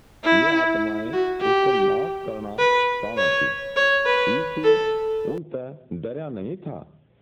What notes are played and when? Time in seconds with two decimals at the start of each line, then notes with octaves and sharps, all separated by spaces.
0.24 E4
1.12 F#4
1.41 G4
2.59 B4
3.18 C#5
3.76 C#5
4.05 B4
4.64 A4